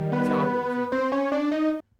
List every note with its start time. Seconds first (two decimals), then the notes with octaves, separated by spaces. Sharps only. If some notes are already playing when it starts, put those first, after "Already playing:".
Already playing: D#3 G3
0.12 B3 B4
0.92 C4 C5
1.12 C#4 C#5
1.32 D4 D5
1.52 D#4 D#5